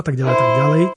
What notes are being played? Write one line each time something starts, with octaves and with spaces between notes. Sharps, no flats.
E4 C5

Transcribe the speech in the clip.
tak ďalej a tak ďalej.